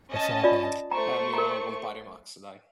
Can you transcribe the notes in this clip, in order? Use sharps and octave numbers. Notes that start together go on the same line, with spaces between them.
C#4 D#5 A5
F4 D5
A3 C5 A#5 C#6
A#4 A#5